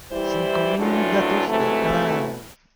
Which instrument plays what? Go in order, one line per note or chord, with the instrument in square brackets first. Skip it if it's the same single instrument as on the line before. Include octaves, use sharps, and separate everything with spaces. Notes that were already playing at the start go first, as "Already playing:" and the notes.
[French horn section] E3 G3 E4 G4 C5 D5
F#2 A2 E3 F#3 D4 F4
G#2 C3 E3 F#3 A3